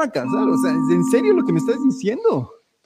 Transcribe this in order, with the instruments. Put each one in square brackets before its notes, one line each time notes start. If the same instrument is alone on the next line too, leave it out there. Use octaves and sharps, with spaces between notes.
[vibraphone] A3 C4 A#5 D6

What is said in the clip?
a casar. O sea, ¿es en serio lo que me estás diciendo?